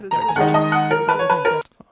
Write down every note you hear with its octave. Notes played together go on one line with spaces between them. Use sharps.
A#5
A#5
G#5
D#3 G#3 D#4 F#5
D#5
F#5
A#4
B4
C#5
B4
A#4